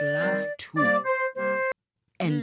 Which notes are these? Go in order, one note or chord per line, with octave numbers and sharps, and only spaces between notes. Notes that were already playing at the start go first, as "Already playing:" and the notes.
Already playing: D5
D#3 G3 C4
C3 G3 A#3 D5
C5
C3 G3 A#3 C5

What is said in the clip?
love to and